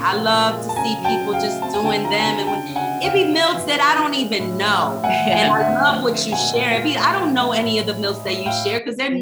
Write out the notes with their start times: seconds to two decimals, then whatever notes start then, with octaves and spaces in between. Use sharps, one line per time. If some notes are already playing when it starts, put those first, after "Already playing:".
Already playing: A#2 C#3
0.12 F3
0.34 A#2
0.55 G#3
0.69 A5
0.76 C#3 G#5 A#5
0.98 F#3
1.04 G5 A5
1.19 C#3
1.33 F5 G5
1.40 A3
1.62 C4 A5
1.74 G#5
1.83 D3 G5 A5
2.04 F4 A#5
2.20 G#5 A#5
2.26 D3
2.47 C#3 G5 A5
2.69 C#3
2.76 F#5 G#5
2.90 C#3
3.04 F5 G5
3.11 C#3
3.33 F4
3.54 E3
3.76 D4
3.97 D4
4.18 G#3
4.39 A2
4.61 F3
4.83 A2
5.04 A3 F#5 G#5
5.25 A3
5.32 F#5 G#5
5.47 D3
5.60 E5 F#5
5.67 C4
5.89 F3
6.11 A3
6.32 A#2 F#5 G#5
6.54 A#2
6.75 F4
6.96 A3
7.17 F3
7.39 A3
7.60 A2
7.81 A2
8.03 D#4
8.25 A2
8.46 A2 F5 G5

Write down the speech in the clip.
I love to see people just doing them. And when it be Milts that I don't even know. Yeah. And I love what you share. It be, I don't know any of the Milts that you share because they're mm.